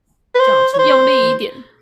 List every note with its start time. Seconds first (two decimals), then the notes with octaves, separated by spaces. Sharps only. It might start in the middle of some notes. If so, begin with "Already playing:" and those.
0.35 B4
0.40 C5
0.74 C#5
0.79 C5